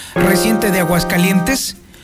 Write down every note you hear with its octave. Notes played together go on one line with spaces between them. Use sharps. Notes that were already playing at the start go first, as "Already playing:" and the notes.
F3 D#4 F4 G4 G#4 C#5